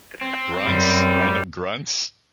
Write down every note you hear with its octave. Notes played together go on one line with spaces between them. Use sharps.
C4
A1 F#2 G3